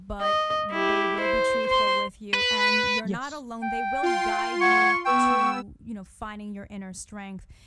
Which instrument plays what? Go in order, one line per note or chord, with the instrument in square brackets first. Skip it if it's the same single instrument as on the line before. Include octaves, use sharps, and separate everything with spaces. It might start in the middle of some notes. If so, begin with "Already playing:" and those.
[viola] D#5
E4 G4
C5
C5 C6
[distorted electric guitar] B4
[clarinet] G5
[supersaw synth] F4 C6
[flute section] F#5 G#6 [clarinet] C#6
[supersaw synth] B3 E6 [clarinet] G5 [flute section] C#6